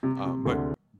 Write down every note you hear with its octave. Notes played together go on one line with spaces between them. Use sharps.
C3
C3
D2 D3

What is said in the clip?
uh, but